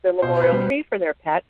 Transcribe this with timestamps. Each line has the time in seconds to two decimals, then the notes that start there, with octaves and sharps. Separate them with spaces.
0.22 B2 C5
0.42 B4
0.52 G3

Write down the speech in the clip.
their memorial tree for their pet.